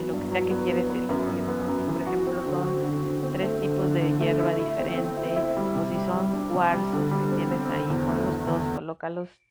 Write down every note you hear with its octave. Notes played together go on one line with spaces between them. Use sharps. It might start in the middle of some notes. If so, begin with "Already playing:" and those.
Already playing: E3 F#3 B3
G2
F#3
B3
B3
B3
F#2
F#2
B3
F#2
E3
F#4
C4
D3
F#4
D3
D3
C4
A3
D3
D3
D3
A3
E4
E4
C4
C4
E4
E4
G3
C3
G3
G3
D4
C3
G3
D3
G3
C4
C4
D3
E2
A3
E2
E2